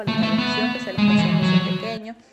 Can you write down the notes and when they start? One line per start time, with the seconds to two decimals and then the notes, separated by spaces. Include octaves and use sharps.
0.08 A3
0.23 A3
0.39 B3
0.98 G#3
1.08 G#3
1.18 E3
1.43 F#3